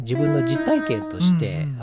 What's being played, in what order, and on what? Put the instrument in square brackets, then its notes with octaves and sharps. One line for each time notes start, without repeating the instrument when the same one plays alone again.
[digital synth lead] E4
D#4